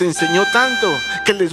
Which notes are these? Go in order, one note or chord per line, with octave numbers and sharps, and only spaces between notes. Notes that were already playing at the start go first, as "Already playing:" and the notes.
G5